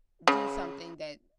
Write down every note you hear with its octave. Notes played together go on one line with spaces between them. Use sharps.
C#3